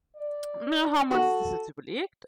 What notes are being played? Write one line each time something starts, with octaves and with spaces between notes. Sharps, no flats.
D5
F#4 A4